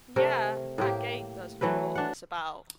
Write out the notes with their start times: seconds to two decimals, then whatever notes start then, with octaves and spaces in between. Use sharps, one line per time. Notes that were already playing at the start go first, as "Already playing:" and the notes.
0.16 C3 A3 A#4
0.78 A2 A#3 G4
1.61 E3 F#3 A3 B4
1.95 D4 F#5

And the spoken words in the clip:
yeah, that game does not mess about.